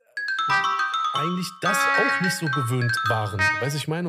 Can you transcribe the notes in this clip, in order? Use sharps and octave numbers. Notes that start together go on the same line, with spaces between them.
G#6
G6
E6
G4 B5 D#6
C#6 E6
D#6 G6
E6
D#6
C#6 E6
C#4 D#6 G6
E6 G#6
G6 A#6
B6
G6 A#6
G6 A#6
G6
C#6 E6
G#6
G6
E6
D#6 G6
D#4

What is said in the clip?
eigentlich das auch nicht so gewöhnt waren. Weiß ich meine?